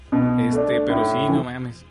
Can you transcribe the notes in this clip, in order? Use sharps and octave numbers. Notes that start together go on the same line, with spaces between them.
B2
A3 D4
A2
E3